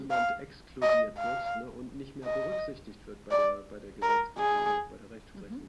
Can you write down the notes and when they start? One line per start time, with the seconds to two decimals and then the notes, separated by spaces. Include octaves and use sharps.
0.10 F5
0.82 D#5
1.17 F5
2.24 D#5
3.31 D5
4.02 A#4
4.38 G#4